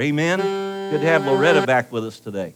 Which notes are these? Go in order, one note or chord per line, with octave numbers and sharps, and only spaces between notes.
G3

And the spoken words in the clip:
Amen. Good to have Loretta back with us today.